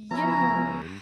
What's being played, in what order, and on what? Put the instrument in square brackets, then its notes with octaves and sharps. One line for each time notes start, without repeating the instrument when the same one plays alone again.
[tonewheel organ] F3 B3 [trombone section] C#4 E4 [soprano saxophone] A#5